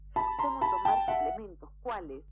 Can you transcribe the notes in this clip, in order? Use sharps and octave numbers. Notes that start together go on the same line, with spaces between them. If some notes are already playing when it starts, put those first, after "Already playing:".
A5 B5
A#5 C6
A5 B5
G5 A5
E5 F#5